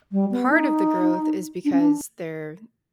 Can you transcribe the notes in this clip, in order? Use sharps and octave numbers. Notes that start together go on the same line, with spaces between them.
G3
B3
D#4
D4
C#4
D4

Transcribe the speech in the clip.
part of the growth is because they're